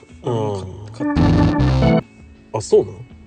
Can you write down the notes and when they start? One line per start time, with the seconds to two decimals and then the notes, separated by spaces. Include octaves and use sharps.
1.00 D4
1.17 G#1 E2
1.59 C2
1.82 E3 A3 F#5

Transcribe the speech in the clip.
うん。俺も買買ってみたの。あそうなの？